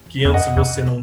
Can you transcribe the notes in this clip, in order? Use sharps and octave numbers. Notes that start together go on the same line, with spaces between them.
E2
F#2 D#5 F#5
E2